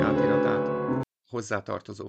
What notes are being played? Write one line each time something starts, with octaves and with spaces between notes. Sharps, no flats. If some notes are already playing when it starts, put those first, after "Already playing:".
Already playing: D2 C#3 F#3 A3 D4 C5 C#5
B4
C3